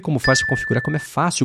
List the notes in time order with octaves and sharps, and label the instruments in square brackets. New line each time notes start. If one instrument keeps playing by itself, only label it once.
[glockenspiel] A6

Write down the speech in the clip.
como faz para configurar, como é fácil